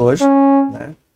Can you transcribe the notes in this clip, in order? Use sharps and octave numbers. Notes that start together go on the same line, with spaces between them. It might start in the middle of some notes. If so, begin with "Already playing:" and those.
C#4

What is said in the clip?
hoje, né?